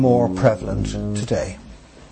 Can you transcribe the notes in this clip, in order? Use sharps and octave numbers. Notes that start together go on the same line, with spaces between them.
F#2
G#1
G#2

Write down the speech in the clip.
more prevalent today.